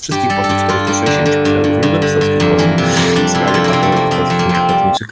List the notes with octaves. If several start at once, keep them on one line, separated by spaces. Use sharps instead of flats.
G2 G4
G3 A4
A4
G2 G4
G2 F4
G3 A#3
D3 A#3
D3
G2
G2
G2
D3
G2
F2 A#3
E3 A#3
C3
F2 A#3
G3 D4
C3 E4
F4
F2 E4
A#3 C4
C3
A3
C3 A#3
F2 C4
F2
A#3
C3
C4
G3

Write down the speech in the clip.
wszystkich posłów, 460, pisałem również do pisowskich posłów. W sprawie patologii w polskich liniach lotniczych